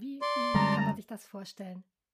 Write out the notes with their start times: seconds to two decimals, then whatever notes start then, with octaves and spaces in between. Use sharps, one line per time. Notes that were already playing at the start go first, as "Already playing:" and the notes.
0.22 D5 C6
0.54 F#2 D3 G3 G#3 A5 A#5